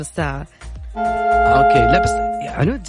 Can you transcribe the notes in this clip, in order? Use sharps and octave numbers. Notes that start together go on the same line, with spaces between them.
A3 G#4 F5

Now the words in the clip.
الساعة. أوكي. لا بس عنود